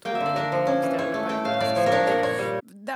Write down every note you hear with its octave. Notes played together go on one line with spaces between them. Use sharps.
A#3 G5
E5
D3
D5
D4 A#4
F3
C#4
E3
E3 C#5
A3
A3 G5
A2 F5
A2 D5
F3 C#5
A#4
D4 C#5
A#2 A#4
A#2 C#5
G3